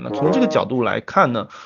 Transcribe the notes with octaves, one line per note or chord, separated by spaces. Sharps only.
G#2
C#3
F#2
D#3